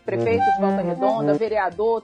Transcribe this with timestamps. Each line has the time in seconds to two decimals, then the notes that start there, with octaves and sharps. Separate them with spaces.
0.08 A#2
0.24 G2
0.39 G5
0.57 G3
0.80 F3
0.97 C4
1.15 D3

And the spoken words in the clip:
prefeito de Volta Redonda, vereador,